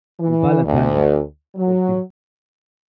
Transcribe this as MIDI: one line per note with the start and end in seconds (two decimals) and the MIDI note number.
0.19 0.62 52
0.65 1.20 38
1.56 2.00 54